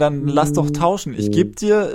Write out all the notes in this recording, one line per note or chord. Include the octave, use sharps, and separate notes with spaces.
D3
G#2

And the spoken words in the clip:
dann lass doch tauschen. Ich gebe dir